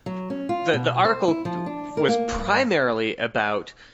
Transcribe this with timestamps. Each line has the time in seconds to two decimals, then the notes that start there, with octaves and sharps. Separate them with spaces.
0.06 F#3
0.30 C#4
0.49 F4
0.73 B2
1.05 C5
1.28 E4
1.45 F3
1.66 D4
1.97 A#4
2.08 A#3
2.39 G2